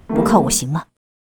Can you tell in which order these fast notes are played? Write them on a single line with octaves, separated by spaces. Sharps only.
A3 D#3 A#3 G3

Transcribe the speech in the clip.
不靠我行吗？”